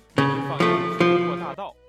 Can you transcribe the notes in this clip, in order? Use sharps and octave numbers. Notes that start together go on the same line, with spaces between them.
C#3
F3 A3
F3